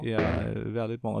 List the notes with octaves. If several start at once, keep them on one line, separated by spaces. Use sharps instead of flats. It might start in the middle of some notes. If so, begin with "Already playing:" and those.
E2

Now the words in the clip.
Det är väldigt många.